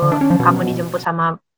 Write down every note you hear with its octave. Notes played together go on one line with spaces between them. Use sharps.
D3
D4
C#4
F3
B2